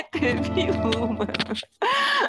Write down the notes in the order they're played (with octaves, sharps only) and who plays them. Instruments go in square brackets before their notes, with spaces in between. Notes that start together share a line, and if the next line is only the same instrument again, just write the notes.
[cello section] F2 A2 D4 E5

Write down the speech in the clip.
Bilu, mano.